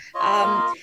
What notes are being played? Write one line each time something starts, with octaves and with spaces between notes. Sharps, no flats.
F4 C#5 D#5
D5 E5
A#3 D#5 F5
D#5 F5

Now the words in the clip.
Um,